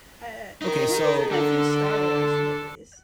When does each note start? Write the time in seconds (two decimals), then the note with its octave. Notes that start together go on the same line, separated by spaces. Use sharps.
0.62 D#4 A#4
1.31 D3 D4 A4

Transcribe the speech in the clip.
Uh, Okay, so- he's in a few Star Wars movies.